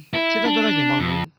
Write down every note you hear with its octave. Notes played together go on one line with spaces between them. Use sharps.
E4
D4
F2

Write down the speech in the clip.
ချစ်တော်တော်ရှင်ပေါင်းတို့